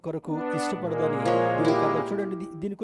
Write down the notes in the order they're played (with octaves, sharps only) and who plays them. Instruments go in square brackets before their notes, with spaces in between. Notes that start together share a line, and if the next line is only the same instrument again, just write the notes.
[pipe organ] B3 D4
A#2 G#3 A#3
[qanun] F3 C#5
E4 G4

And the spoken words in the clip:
కొరకు ఇష్టపడదని దీని యొక్క అర్థం. చూడండి దీనికి